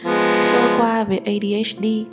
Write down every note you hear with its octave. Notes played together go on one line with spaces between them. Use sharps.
F3 G#3 B3